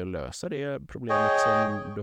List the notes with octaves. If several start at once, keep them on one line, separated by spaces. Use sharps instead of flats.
G#4 C#5 D#5 G5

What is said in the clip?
att lösa det problemet som du